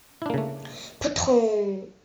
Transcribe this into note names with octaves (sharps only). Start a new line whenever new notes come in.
C#3 A3 A#3 D4 E4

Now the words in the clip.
扑通，